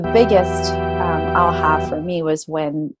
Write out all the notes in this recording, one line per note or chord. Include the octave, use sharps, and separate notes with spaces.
E2 F#3 B3 G4 E5 G5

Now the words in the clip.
biggest um, aha for me was when